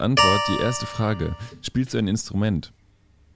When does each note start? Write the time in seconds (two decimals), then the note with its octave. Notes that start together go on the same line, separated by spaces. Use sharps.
0.17 D5 A#5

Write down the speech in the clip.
Antwort. Die erste Frage: Spielst du ein Instrument?